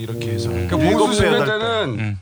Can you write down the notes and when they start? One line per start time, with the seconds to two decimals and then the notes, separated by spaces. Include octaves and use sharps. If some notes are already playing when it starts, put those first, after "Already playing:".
0.11 A#2
0.72 D#4
1.08 G#3